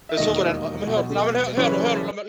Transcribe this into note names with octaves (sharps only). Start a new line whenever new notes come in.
E5
E1 D#2 D#3 D#5
B1 B2
F#1 F#2 C#3 E3 C#5
B4
C#5
A4